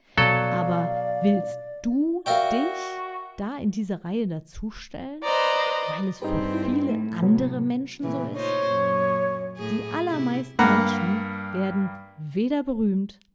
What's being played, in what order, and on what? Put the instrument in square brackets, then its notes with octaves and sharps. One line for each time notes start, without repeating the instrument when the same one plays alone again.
[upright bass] B2 [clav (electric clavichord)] F#3 A4 [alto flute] D5 [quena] F5
[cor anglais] F#4 [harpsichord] A#4 E5 G5 [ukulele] D5 F5
[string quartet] B4 C5 A#5 [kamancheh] D5 D#5
[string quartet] G2 C4 [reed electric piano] D#4 G#4 B4 [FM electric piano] G4
[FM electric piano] E4
[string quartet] A2 [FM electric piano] A3
[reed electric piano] C3 F#3 B3
[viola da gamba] A#2 C#3 A3 [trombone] E3
[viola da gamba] D#4 F4 C5 [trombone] C#5
[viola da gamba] F#2 A#2
A2 G#4
C3 E4
[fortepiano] G2 A#3 F#5 A#5 B5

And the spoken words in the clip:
Aber willst du dich da in diese Reihe dazustellen, weil es für viele andere Menschen so ist? Die allermeisten Menschen werden weder berühmt